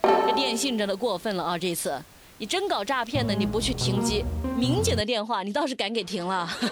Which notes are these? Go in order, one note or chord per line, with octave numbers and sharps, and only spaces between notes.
G3 C4 A4
A2
G#3
A#1
E1
B2
A#3
B1
D#2
C4
B2
F2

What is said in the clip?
这电信真的过分了啊！这次你真搞诈骗的，你不去停机，民警的电话你倒是敢给停了。